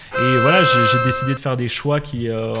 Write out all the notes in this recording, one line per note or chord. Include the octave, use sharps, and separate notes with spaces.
C5 E6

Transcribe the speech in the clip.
et voilà, j'ai décidé de faire des choix qui,